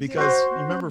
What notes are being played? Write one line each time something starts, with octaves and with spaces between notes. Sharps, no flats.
F#4 C5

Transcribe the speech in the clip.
because Maybe you remember.